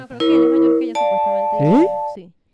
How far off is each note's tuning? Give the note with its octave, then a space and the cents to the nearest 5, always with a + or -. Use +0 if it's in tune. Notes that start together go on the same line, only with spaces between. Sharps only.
E4 -5 A#4 +15 C#5 -35
D5 +0 F5 +0 A5 +0